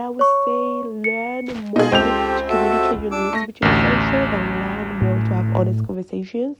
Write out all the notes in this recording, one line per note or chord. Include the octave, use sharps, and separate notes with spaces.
C#5 C#6
C#7
B2 D#4 F4 G#4
C#2 C4 G4 A4 G6 F7
F#4 A4 E5
D4 D6 E6
A3 A#6
A1 D2
A2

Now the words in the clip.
I would say learn more to communicate your needs between friendships and learn more to have honest conversations